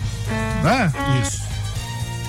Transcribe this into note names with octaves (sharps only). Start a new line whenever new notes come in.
A3
C#4